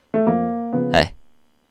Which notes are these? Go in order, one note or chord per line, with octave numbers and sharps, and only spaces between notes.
A3
F2 A#3
C#3 F3 B3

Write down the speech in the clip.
哎，